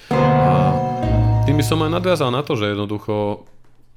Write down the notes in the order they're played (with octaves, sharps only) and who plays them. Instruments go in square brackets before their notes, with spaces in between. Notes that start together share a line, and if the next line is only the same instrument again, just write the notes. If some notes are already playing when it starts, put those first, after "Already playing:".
[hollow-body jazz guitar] D2 [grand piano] B2 F#3 A#3 [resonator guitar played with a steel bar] B3 C5
[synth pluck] A#1 A2 [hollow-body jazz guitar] D#4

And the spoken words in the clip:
A tým by som aj nadviazal na to, že jednoducho